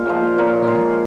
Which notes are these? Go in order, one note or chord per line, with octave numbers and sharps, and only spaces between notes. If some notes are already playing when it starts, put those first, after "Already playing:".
Already playing: A#2 G#3 F5
F3 C5 D#5
A#2 A#4 C#5
G#3 G#4 C5